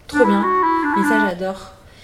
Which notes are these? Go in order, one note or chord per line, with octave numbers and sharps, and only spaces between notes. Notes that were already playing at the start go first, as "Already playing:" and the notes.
D4
E4
F#4
E4
D4
E4
D4